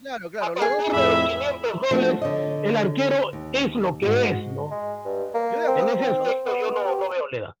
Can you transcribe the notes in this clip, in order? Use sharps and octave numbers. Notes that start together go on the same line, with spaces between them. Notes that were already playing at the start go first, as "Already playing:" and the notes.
G#4
F2 A2 E5 B5
F3 A3 D4 D#4 F#4
D3 C#5 D#5
D#2
G#2 G#3 F#4
G#3
G2
A#3
C4
C4
B3
G4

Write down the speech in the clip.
claro, A. Los partir de los 500 goles, el arquero es lo que es, ¿no? Yo de En acuerdo ese con los, aspecto yo no, no veo la edad.